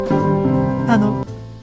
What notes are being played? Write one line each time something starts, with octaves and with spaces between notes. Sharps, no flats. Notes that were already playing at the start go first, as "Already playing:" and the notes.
Already playing: G3 C5
G3
C3
C3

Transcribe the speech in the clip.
あの、